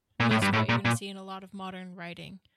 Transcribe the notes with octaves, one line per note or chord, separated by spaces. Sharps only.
A#2
A2
G2
A2
A#2
A#2